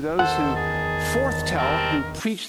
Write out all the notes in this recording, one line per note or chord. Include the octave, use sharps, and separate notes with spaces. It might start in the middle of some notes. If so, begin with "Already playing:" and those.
E2 D#3 A4 C5 F#5
G#4 A5
G3 C4 A#4 A5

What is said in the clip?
those who forthtell who preach